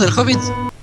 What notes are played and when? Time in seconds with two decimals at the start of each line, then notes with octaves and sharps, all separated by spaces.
0.04 G#2
0.32 B3